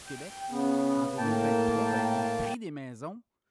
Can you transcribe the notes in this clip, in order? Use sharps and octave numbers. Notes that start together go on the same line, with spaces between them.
G5
C#3 B3
A2 A#3 G5 A5